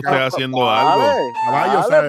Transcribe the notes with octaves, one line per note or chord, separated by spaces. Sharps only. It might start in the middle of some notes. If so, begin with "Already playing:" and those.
A#5
A5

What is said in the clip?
tú estés haciendo algo. Dale, Caballo, dale, ¿sabes?